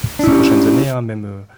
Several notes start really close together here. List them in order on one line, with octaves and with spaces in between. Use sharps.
D4 E4 C#4 G4